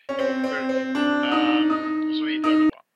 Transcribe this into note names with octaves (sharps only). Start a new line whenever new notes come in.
C#4
C4
C4
C4
D4
D#4
D#4
D#4